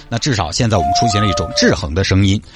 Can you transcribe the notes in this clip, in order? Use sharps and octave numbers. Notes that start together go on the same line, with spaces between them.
F5
D#6
D5
D5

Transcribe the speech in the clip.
那至少现在我们出现了一种制衡的声音，